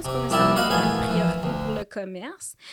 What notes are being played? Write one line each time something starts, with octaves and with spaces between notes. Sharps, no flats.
C3 D6
C2 F3 E4 G4 D5 E5
D#4 F#4 F5 F#5 B5 D#6
A#1 E3 A3 B3 F5 G#5
E3 F3
D2